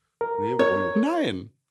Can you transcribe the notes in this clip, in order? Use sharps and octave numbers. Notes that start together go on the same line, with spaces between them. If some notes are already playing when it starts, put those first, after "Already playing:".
A#4
C#5